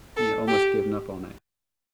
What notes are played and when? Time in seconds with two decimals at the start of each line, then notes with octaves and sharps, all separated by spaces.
0.17 A4
0.48 G4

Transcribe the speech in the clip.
you know almost given up on it.